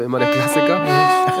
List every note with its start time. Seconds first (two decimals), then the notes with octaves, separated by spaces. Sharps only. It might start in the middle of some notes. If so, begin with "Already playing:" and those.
0.19 D4
0.52 D4
0.86 F#4